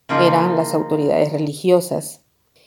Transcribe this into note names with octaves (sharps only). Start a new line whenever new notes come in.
C#3 F3 A#3 D#4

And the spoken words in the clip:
eran las autoridades religiosas.